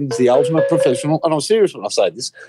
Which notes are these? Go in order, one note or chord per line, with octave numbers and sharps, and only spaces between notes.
A#4
B4
C#5
C5
C#5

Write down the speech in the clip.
He's the ultimate professional, and I'm serious when I say this.